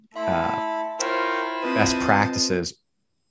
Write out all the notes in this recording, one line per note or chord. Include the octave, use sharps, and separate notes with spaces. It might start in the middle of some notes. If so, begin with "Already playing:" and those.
A3 E4 E5 A5 B5 C6
E4 F4 A#4 C5 C#5 G5
C4 F4 B4 C5 D#5 A5 D#7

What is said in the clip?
uh, best practices